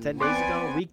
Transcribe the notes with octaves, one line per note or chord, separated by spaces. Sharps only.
B3 C4 D5 G#5 C6 D6 F#6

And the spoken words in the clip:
10 Mm. days ago? Week,